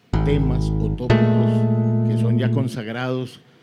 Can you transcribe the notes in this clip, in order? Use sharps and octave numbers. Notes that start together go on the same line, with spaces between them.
G#1
A#2 G#3 A3